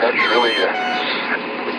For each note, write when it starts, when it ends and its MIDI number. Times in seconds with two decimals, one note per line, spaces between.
0.19 0.62 84
0.74 1.02 78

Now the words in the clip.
That's really. Uh...